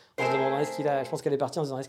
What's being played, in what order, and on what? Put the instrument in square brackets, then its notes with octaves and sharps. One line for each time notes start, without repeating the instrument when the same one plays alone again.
[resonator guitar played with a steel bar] A3 C4 G#4 A#4 C5